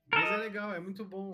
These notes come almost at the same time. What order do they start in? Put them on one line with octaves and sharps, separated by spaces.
A#4 A4 A#5 D#5